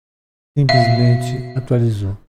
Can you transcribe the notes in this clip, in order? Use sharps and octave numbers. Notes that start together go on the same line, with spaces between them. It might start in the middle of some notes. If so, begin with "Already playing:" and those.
B2 E5 F5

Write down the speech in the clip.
simplesmente atualizou.